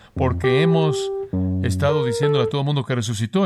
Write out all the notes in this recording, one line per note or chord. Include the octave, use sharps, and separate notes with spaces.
F2
G4
F#2
A#4
A4